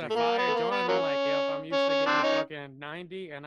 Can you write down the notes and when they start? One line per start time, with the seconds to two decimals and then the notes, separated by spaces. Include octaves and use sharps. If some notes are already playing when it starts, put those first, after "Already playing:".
0.10 A3
0.15 A#3
0.38 B3
0.48 A3
0.54 A#3
0.71 B3
0.88 F#3 A#3 C#4
1.72 C#4
1.89 C#4
2.06 C4 D4
2.23 C#4 D#4